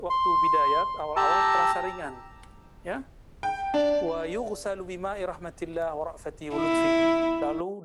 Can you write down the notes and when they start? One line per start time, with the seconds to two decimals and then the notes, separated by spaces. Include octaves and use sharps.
0.10 C6
1.16 G4 A5 A#5 E6
3.43 G5
3.74 D4 D5
6.55 E4